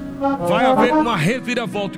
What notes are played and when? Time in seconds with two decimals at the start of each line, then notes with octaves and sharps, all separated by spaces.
0.20 C#4
0.39 F3
0.59 C4
0.75 G#3 A3 C4 D4
0.89 D#4
1.05 D6